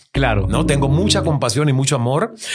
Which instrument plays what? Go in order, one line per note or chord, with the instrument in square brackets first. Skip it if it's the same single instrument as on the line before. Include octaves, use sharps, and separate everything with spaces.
[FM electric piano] A1 [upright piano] C#4
[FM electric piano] A2
[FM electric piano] F3 [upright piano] D#4
[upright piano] C#4
[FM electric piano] C4
[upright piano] D#4
[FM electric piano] F2 [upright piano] D#4
[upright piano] D#4
[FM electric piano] C#3
[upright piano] C#5